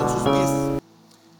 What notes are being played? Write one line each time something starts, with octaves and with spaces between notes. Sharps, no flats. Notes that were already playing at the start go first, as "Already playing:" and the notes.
Already playing: B2 D3 G#3 B3 E4
C#3 C#4 E4 A4 D5